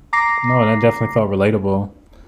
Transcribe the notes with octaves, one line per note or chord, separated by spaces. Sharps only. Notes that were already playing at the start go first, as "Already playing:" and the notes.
A#5 D6 A#6 C7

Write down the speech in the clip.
No, and I definitely felt relatable